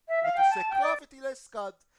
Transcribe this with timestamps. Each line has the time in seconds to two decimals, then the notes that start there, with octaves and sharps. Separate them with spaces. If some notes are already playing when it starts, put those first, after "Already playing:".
0.08 E5
0.23 F5
0.36 G5
0.50 A5
0.70 G5
0.82 D5